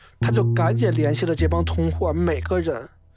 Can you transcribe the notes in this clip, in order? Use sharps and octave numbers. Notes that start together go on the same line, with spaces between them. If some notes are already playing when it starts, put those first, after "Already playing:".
A#2
E2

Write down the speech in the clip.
他就赶紧联系了这帮同伙，每个人